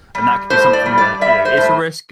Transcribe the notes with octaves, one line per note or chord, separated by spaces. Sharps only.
G3
A2 C5
D5
G3
D5
G3 E5
C5
A2